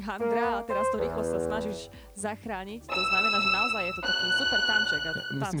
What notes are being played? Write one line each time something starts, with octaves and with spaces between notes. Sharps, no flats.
A#3
C5
E2
E6
F#6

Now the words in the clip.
handra a teraz to rýchlo sa snažíš zachrániť. To znamená, že naozaj je to taký super tanček. A Ja myslím,